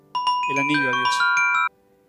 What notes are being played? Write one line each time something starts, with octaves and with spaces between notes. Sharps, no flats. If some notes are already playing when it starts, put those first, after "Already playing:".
B5
B5
D#7
D7
G6
C#6
B5
F6
D7
E6